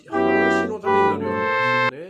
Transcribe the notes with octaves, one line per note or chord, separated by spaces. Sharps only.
F#2 F#3 B3 E4 G4
G2 F#3 A3 G4 B4
A4 C5
B2